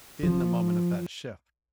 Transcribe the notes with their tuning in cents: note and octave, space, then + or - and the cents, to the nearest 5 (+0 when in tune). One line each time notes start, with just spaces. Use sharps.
F3 +0